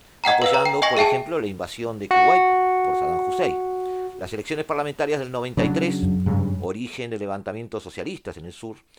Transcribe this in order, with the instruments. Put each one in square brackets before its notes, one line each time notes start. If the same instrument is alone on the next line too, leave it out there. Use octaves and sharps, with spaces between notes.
[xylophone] D#5 F#5 G5 A#5
B4 F5 E6
B4 A#5
G5
D#5 G5 G#5 C#6 A#6
G#4 E5 G5 A5 C#7
[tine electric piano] F#4 C#7
[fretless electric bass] C#3 F#3 D4
[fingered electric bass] F#2
[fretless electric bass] G2 C#3